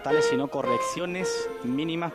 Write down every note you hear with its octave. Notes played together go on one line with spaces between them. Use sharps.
A#4
C5
A#4